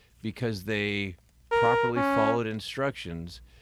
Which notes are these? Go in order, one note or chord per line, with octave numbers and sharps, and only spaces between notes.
A#4
C#4